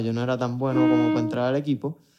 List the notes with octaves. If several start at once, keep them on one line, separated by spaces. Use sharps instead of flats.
D#4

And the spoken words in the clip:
Yo no era tan bueno como para entrar al equipo.